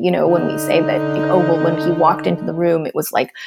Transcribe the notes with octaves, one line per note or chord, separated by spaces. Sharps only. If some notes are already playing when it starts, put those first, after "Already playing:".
D3 D#4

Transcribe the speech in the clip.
You know, when we say that, like, oh, well, when he walked into the room, it was like